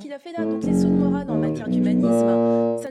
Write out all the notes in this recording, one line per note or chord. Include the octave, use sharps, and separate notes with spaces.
A2
F#1
D#2
B1
A#2